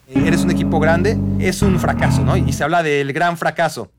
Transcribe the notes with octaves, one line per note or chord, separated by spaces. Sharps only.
G1 G2 C#3 C#4
D1 D#2
G1 E2 C3 A3